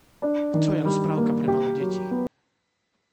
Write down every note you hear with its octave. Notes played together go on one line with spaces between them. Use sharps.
D4
D#3
G3
A#3
G4
F#3
B3